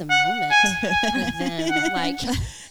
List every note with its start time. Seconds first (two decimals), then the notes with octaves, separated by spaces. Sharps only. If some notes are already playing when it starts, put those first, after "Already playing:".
0.10 F#5
0.51 G#5
0.90 G#5
1.70 F#5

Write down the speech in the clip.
a moment for them like